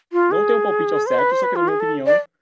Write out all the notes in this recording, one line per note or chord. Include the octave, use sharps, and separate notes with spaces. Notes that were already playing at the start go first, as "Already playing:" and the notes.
F4
G#4
C5
B4
C5
B4
F4
G#4
A4
D5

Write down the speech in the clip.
não tem um palpite ao certo, só que na minha opinião,